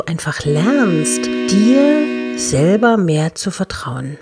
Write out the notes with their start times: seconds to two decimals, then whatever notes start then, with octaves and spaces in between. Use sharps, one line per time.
0.45 B3 D#4 F#4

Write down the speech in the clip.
einfach lernst, dir selber mehr zu vertrauen.